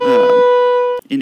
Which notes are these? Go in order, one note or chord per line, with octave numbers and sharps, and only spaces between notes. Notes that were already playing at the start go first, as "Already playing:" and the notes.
Already playing: B4